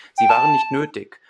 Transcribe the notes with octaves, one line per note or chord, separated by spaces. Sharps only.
G5
A5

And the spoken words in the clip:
Sie waren nicht nötig.